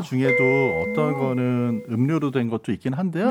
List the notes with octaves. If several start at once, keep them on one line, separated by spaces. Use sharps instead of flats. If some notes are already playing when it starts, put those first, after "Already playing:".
B4 C7